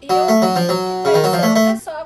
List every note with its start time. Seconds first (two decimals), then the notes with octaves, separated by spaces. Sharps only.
0.10 F#3
0.28 A3
0.42 F#3
0.56 F3
0.69 F#3
1.05 C#3
1.14 D#3
1.24 F#3
1.33 F3
1.43 A3
1.56 A3